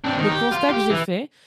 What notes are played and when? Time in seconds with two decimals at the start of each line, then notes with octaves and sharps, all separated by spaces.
0.04 C4 D4
0.18 D#3
0.30 G4
0.52 F4
0.70 G4
0.90 E3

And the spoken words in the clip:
le constat que j'ai fait,